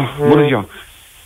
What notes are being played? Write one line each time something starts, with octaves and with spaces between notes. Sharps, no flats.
D3